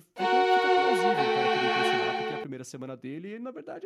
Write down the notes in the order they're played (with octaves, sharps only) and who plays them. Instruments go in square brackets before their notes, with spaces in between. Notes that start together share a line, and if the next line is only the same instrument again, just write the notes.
[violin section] F#4 A#4 F#5
A3 F#4 G5